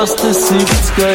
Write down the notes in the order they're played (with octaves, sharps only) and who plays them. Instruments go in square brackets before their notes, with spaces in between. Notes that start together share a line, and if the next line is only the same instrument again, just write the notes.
[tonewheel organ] F#4